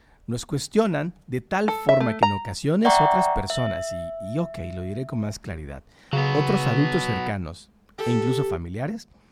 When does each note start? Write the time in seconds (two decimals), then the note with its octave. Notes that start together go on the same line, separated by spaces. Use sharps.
1.68 A4
1.89 E5
2.00 A3
2.23 A#5
2.85 D5 E5 F#5 G5 A#5 C#6
3.50 E5
6.13 C#3 F#3 B3
7.98 G4 A4